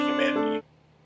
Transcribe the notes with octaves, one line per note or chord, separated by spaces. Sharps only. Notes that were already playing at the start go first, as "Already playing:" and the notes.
Already playing: C4 D4 C5
A3 A4